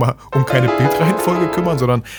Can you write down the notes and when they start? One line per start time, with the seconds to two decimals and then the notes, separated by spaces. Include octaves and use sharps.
0.32 A4 C5
0.50 D4 F4
0.68 E4 G#4
0.84 G#4 B4
1.01 A4 C5
1.18 F4 A4
1.35 E4 G#4
1.52 F4 A4